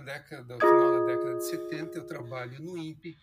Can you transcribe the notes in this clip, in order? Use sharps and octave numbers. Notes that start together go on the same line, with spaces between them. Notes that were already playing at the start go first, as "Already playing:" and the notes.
F4 G#4 D#5 D#6 G#6